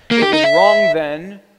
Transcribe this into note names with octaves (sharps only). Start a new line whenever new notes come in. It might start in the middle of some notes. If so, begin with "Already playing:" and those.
A#3
G4
D#4
E5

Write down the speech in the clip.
It was wrong then,